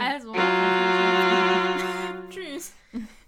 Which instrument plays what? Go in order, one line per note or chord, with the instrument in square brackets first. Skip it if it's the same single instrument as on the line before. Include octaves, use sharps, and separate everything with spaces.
[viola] F#3 F4